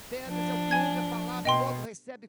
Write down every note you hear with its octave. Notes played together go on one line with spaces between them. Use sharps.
F3 D4
G#5 G#6
B2 D#5 G5 C6